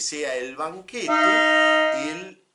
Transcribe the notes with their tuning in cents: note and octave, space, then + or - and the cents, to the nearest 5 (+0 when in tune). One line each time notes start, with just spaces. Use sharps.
D#4 +0 F5 -30